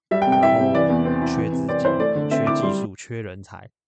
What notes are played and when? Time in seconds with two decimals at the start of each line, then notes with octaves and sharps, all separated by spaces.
0.11 G3 E5
0.22 G5
0.27 C3
0.32 G5
0.43 E4 E5
0.59 C3
0.74 E3 D5
0.90 E2
1.05 C4
1.21 E4
1.36 E3
1.52 C3
1.69 C4 D5
1.85 E4 C5
2.00 A3 D5
2.15 D3
2.31 C4 E5
2.47 E4 D6
2.63 G3 C6